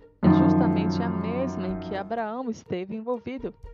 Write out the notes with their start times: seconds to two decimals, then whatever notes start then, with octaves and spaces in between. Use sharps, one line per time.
0.23 F#2 D#3 F3